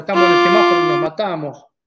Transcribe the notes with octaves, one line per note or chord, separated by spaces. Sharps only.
F4 D6